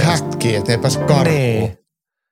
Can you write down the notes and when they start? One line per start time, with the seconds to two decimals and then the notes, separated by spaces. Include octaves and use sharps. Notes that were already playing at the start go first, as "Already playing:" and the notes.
Already playing: D3 F3 A3 F5
0.09 G2
0.24 F3
0.40 A3
0.55 G3
0.71 F2
0.86 D3
0.95 D5
1.01 F2 C5
1.16 G3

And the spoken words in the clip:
häkkiin, että ne ei pääse karkuun. Niin.